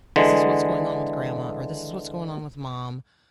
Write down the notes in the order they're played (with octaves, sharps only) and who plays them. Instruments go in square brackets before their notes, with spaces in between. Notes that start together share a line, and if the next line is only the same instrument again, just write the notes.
[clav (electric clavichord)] D3 E3 G#3